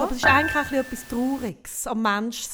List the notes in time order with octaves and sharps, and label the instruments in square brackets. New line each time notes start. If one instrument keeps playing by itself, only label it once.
[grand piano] G6 A6 E7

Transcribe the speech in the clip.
aber es ist eigentlich auch etwas Trauriges am Menschsein.